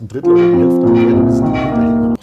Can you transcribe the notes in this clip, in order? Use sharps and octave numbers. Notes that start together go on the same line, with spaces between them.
F3
C4
A#2
C2
D#3
A#3